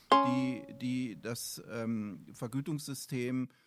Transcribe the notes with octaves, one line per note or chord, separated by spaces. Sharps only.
C#4 C6